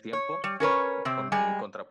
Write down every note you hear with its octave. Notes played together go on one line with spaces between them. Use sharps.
C#5
G3
C#4 A#4 B4 C#5
C3 C4
G3 G#3 G#5